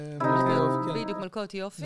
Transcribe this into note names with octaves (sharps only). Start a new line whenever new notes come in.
C3 D#4 E4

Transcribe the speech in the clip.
מלכי יופי, כן. בדיוק, מלכות יופי.